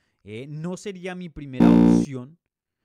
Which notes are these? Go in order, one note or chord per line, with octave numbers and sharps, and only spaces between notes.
A#1